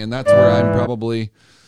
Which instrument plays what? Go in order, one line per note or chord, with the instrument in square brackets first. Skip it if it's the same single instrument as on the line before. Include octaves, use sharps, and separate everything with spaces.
[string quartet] G#2 E3 D5